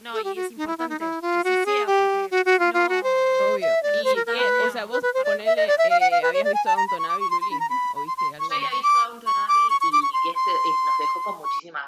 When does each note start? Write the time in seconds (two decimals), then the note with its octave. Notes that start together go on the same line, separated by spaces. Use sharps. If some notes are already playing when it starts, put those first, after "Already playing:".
0.13 A4
0.24 G4
0.36 F#4
0.57 D#4
0.67 E4
0.78 E4
0.89 D#4
1.00 E4
1.22 F4
1.44 F#4
1.66 G#4
1.87 G4
2.31 F#4
2.45 F#4
2.59 F4
2.74 F4
2.89 F#4
3.03 C5
3.62 E5
3.83 D5
4.04 C5
4.16 A#4
4.26 A#4
4.37 B4
4.91 B4
5.02 B4
5.14 C5
5.25 D5
5.46 E5
5.57 D#5
5.68 D5
5.78 E5
5.90 F5
6.00 F#5
6.11 F5
6.22 B4
6.33 C#5
6.44 D5
6.54 G#5
6.66 A5
6.77 A#5
6.88 B5
6.98 C#6
7.09 D6
7.20 C#6
7.30 C6
7.41 C6
7.51 B5
7.60 A#5
7.70 B5
7.96 B5
8.07 C6
8.17 C6
8.40 C#6
8.51 D6
8.61 C#6
8.72 C#6
8.83 D6
9.26 C#6
9.48 D6
9.70 C#6
9.81 C#6
9.92 D6
10.03 C#6
10.13 C6
10.35 C6
11.44 C#6